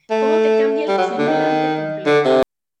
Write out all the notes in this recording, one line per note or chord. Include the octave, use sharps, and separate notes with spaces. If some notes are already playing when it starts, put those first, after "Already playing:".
A3
G3
F#3
D3
D#3
D3
C3